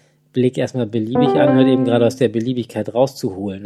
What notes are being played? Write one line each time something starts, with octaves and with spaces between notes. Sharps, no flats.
B3
G4
D4
C4